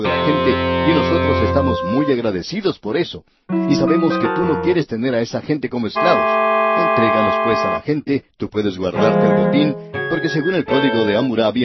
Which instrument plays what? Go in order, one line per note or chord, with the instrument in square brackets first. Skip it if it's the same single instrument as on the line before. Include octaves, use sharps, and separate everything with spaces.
[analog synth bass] F2 [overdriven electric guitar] C3 [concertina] C5
[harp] F#3 E4
D#6 B6
C5 G5 D#6
F#4 A#4 A5 A6
F2
[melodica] A3 G4 G#5 C6
[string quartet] E3 G#3 [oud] F3 G3 A#3
[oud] C#3 F#4 [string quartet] G#6
[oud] E4 B4 C#5 [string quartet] A4 G6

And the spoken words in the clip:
de la gente, y nosotros estamos muy agradecidos por eso. Y sabemos que tú no quieres tener a esa gente como esclavos. Entréganos pues a la gente, tú puedes guardarte el botín, porque según el código de Hammurabi